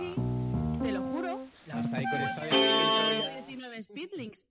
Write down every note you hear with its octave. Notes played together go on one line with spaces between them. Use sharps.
B1
D#2
C4
A#3
G5
A3 C#4 G4 C5 G7